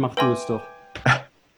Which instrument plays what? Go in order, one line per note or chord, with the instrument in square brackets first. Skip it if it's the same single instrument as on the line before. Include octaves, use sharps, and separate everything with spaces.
[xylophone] B4 E5 C6 [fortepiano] G5 G#5 D6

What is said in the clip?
mach du es doch.